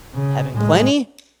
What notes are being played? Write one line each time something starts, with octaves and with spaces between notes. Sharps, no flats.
C#3
A2 G#3